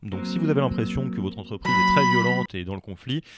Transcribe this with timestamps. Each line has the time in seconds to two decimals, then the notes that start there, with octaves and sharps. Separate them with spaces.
0.12 F#3 A#3 C4
1.65 F#3 A#3 B5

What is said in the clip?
Donc si vous avez l'impression que votre entreprise est très violente et dans le conflit